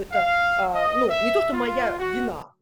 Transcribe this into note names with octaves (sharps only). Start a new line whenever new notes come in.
F5
D#5
E5
F4
F#4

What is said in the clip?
это, а, ну, не то, что моя вина,